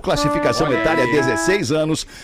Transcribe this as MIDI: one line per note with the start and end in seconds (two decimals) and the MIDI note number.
0.16 0.50 62
0.16 0.72 74
0.72 1.02 64
0.72 1.13 83
1.17 1.58 64
1.17 1.56 80